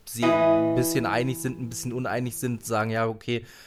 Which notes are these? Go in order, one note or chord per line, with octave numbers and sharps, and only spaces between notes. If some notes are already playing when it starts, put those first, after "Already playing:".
E3 B4 D#5